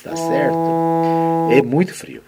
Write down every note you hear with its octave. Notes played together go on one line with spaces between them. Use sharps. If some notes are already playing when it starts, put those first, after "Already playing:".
E3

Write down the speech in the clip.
tá certo? É muito frio.